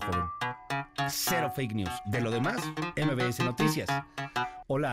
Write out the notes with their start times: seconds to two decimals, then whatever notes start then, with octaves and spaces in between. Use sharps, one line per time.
0.01 G#2
0.12 A#2
0.41 B2
0.70 C#3
0.98 C#3
1.27 B2
1.86 B2
2.14 C#3
2.31 B2
2.44 C#3
2.57 F3
2.62 D#3
2.77 D#3
2.82 F3
3.02 D#3
3.20 F#3
3.40 F3
3.60 D#3
3.88 C#3
4.18 C#3
4.36 B2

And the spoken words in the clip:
joven. Cero fake news. De lo demás, MBS Noticias. Hola